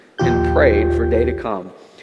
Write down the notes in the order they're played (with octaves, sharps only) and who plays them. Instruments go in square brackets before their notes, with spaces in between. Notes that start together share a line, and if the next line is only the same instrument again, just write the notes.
[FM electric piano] A#1 D#2 F4 G4 G6